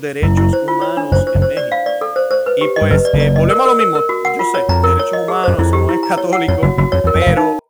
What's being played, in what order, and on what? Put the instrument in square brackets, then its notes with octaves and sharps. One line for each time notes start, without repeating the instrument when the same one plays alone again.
[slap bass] F#1 F#2 [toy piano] E4
[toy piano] E4
C5
F4
C#5
D4
[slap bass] F#1 F#2 [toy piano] C5
[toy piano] C5
[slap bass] F#1 F#2
[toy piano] C5
D5
F5
D5
A4
C5
C5
B4
G4
D#5
[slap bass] G2
[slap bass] F#1 F#2 [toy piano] B4
[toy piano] D5
[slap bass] F#1 F#2
[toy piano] D5
D#5
A#4
A#4
A#4
A#4
F#4
F#5
F4
C#5
[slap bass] F2 [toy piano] A#5
[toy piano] A#4
C#5
D#5
G#4
[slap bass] F#2 [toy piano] C5
[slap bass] F2 [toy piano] E4
[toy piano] G4
E4
A#5
C#5
F#5
[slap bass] F2 [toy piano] C#5
[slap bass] F#1 F#2 [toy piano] F#4
[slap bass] F#1 F#2 [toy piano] F#4
[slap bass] F2 [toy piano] C#5
[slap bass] E2
[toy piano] A#4
[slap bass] F2
[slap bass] F#1 F#2 [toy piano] F5
[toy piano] D#4